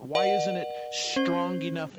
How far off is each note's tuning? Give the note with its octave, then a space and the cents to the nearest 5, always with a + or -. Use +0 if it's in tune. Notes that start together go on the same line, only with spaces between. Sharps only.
A#4 +40 D5 +45 F#5 +0
C#4 -35 C5 +0